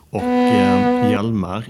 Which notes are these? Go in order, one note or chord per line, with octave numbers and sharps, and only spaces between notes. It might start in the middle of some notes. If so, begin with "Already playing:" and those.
B3